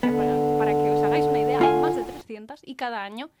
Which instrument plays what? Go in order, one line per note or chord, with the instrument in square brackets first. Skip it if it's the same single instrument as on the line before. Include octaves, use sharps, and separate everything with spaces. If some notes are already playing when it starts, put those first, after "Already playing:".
[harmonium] D3 [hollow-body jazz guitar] B3
[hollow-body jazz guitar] F4 G#5